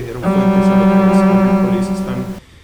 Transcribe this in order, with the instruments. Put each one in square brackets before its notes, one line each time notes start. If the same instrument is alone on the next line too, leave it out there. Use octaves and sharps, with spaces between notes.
[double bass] F#3 G3